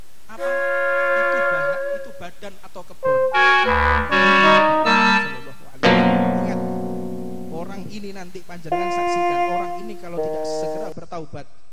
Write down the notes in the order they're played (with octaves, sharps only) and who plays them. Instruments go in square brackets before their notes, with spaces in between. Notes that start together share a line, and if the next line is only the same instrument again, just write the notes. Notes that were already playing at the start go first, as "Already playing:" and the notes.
[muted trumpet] F4 [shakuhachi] C#5
[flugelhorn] C5
[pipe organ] F#4 A#4 [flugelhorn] G#5
[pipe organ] D2 [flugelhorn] B4
[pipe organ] G3 F#4 C#5 [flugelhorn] C#4
[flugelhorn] D#4
[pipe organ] G3 A5 E6 [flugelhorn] A#3
[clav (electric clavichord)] F#2 B2 F3 F#3 A#3
[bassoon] F4
D#3